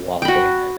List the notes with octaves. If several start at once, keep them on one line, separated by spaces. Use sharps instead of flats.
F#4 G5 B5